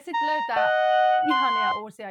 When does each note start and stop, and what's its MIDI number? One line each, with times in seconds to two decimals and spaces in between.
0.14 0.46 82
0.56 1.18 75
0.56 1.71 78
1.31 1.77 84